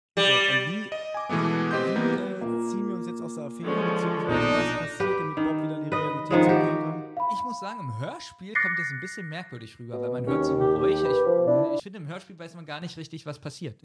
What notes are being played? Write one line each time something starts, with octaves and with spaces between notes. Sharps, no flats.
G3
D#5
G#5 D6
B2 E3 G#3 A3 B3
C4 G4 D#5 C6 G6
E3 G3 A#3 B3
A#2 A#3
D3 F3 G#3 C#4
A#1 B2 D4 D#4
G4 B4
D#3
B4 D#5
D#3 F3 G#3
F#4 G4
F5 B5
D6 F#6 A6 A#6 C7 C#7
B2
D#2 C#4
G4
B4
F3
D4 E4